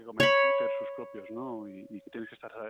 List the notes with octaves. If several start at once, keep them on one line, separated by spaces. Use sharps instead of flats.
C#5 B5